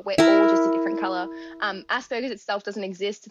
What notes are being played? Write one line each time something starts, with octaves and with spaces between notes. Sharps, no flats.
E4 A#4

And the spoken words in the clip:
We're all just a different color. Um, Asperger's itself doesn't exist.